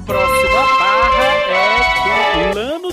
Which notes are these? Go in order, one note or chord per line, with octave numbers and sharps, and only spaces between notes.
C5 C6 E6
C5 D5
E5 F#5 B5 C#6 C#7
G#4 A4 D5 E5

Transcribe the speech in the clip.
próxima barra é do Lano